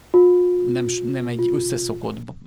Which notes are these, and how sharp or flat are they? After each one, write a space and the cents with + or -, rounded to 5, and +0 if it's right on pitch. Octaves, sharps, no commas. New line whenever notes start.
F4 +40
F4 +10